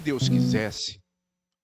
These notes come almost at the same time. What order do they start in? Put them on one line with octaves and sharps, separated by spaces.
C3 F#3 B3